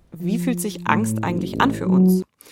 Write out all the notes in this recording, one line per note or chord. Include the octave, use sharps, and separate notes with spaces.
F3
A2
F#1
A1
F#3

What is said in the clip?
wie fühlt sich Angst eigentlich an für uns?